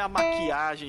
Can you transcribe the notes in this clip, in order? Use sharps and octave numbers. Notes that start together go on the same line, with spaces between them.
E4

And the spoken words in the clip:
a maquiagem